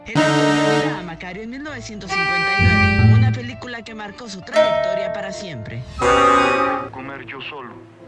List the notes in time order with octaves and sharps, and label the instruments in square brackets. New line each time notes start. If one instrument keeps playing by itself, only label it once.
[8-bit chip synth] D3 D#4
[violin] G4 G5
[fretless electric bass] F#1 F2 G#2
[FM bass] A2
[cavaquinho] D#4 E5
[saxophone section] B2 [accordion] C4 C#4 G4 [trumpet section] D#6